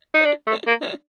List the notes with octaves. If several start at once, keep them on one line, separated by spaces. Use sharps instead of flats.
D#4
D4
A3
A#3